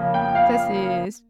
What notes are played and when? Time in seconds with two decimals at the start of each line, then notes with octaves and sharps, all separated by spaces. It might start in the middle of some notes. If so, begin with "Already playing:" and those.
Already playing: C#3 F3 A#3
0.14 G5
0.35 F5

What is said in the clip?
Ça, c'est,